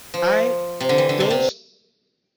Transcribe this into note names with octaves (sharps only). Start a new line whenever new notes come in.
F3
C3
D3
E3
D3
C3
C3